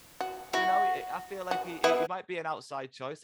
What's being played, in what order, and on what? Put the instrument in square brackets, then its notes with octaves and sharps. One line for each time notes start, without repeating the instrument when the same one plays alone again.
[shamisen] F#4
[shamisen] E4 [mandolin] F#4
[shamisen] F#4
[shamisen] B3 [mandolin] E4